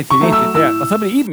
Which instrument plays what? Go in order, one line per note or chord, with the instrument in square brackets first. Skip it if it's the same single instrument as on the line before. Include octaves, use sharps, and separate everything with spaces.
[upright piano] C#6
F#3 A3
E6
A2 E6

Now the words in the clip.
italiensk dessert. Og så blev Iben